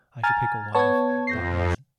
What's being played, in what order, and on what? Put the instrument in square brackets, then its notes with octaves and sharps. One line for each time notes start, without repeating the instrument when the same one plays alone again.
[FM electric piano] G#5 [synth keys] A#5 F6 A6
[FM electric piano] B3 C#5 [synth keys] A5 C#6 G#6
[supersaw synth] F2 [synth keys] G6 A#6 C7